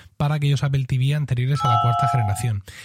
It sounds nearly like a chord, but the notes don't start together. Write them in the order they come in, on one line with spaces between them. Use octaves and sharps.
E6 G#5 F#5 F5